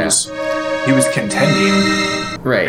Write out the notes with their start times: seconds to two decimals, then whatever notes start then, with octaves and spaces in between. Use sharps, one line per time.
0.22 D#4 C#5
1.27 G3 D#4 E6 A#6 C7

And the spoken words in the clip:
he was he was contending, Right.